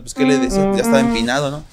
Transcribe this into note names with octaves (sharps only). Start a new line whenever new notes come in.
C4
G3
A#3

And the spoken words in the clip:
Pues, ¿qué le decía? Pues ya estaba empinado, ¿no?